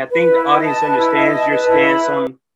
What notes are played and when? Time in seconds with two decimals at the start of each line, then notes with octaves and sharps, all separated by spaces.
0.11 B4
0.28 E4
0.45 D#5
0.63 A5
0.80 B4
0.98 E4
1.16 D#5
1.33 A5
1.50 B4
1.68 E4
1.85 B5
2.03 B4